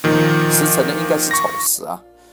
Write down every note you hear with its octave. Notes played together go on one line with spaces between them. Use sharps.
A#2 D#3 F3
C#6 A#6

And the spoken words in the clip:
时辰呢应该是丑时啊，